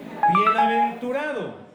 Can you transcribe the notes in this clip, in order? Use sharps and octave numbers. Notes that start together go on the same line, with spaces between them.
G#5
D6
E6
G#5